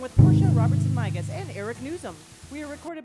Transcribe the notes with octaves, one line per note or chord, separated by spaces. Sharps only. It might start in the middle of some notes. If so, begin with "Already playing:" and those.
G#2 C3 D#3